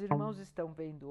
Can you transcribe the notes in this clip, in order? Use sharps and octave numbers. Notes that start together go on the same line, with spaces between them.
D3